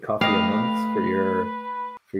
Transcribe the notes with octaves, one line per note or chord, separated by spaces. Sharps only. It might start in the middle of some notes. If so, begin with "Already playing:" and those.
A3 G4 B4 D#5 F5